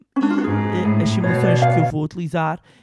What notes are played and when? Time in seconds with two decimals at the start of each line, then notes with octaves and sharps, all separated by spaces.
0.16 C#4
0.23 D4
0.30 F4
0.38 F#4
0.44 G#2 G#4
0.84 A2
1.24 B2 C#5
1.44 D5
1.62 F5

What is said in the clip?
e as simulações que eu vou utilizar